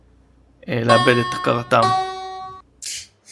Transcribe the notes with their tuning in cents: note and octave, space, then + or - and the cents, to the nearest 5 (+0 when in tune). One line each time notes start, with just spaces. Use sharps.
F#4 -35
F#4 +30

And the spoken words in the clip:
לאבד את הכרתם.